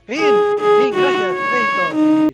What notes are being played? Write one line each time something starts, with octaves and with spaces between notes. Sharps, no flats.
G#4
G#4
F#4
C#5
D#4